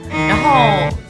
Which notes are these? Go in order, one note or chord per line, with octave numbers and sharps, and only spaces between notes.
D#3 D#4
D3